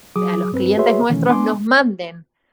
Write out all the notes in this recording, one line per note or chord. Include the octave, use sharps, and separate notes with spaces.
F#3 G#4 D6 D#6
G2 C4 B4
F#4 G#4 B4 C#5 E5 C6
B2 D#3 E3 A3 C#4
B3 D4 G#5 C6 D6